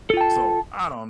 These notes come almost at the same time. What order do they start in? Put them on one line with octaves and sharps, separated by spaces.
A4 F4 G5 A5